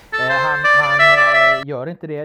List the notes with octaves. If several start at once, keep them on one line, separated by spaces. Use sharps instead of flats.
A4
C5
D5
D5
E5
D5
E5